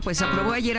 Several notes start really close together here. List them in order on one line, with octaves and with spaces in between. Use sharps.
C#4 G3 C4 C#3